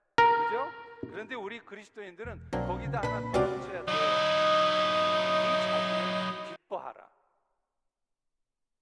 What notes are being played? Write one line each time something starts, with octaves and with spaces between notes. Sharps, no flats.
A#4
E1
B1 F#3 A#3 C4 D4
C#3
A#2 D4 B4 B5
C#2 C3 C4 C#4 F4 F#4 D5
F#3 D#4 E4